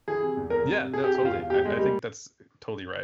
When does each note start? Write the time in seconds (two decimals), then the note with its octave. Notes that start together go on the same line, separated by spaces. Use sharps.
0.08 E3 G#4
0.22 C3
0.37 E2
0.50 E2 A#4
0.65 C3
0.80 C3
0.93 C3 G#4
1.04 G4
1.08 C3
1.15 G4
1.22 E2 F4
1.37 E2
1.50 E2 G4
1.64 E2 G#3
1.78 G3 A#3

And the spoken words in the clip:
Yeah, no, totally. I, I think that's totally right.